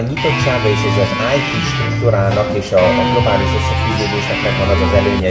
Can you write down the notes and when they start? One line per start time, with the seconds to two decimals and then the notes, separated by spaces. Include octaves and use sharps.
0.17 C3
0.29 B2 E4
0.79 D4
1.28 C3 D4
1.41 D3
1.54 E3
1.67 D3
1.79 D4
2.29 C4
2.78 C3 B3
3.28 C4
3.78 E4
4.18 C3
4.28 B2 D4
4.78 B3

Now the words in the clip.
nyitottsága és ez az IT struktúrának és a, a globális összefűződésnek megvan az az előnye